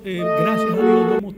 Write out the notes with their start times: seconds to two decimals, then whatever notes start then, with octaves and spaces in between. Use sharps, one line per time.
0.20 A3 D#5
0.77 A#3 F#4 G#4 A4